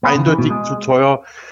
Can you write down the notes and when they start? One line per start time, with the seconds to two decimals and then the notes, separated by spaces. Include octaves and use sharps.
0.03 B3
0.15 C#3
0.27 E3
0.39 B2
0.50 G#3